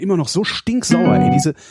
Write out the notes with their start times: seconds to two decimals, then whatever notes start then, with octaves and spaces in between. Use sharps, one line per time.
0.91 A#3
1.05 D3 F#3 B3 F#5